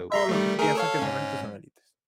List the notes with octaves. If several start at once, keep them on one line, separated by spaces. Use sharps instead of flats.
E5 A#5 C6
D#3 G3 A3
A3 G#4 A#4
A4 C#5 F5
G#2 C#4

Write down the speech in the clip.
No todos los que piensan que son élites son élites.